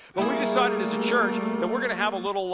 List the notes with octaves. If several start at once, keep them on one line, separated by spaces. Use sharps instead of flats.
G3 A3 A#3 E4 G#4